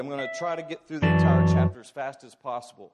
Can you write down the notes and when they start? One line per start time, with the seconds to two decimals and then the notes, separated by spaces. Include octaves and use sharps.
0.19 E5
1.02 F#2 E3 F#3 D5 A5